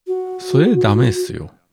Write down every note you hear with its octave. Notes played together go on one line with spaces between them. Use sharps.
F#4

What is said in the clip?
それダメっすよ。